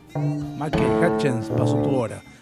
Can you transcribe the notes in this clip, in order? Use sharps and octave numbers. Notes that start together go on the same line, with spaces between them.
D3
A2 E4
D2 A#2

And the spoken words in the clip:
Michael Hutchins pasó tu hora.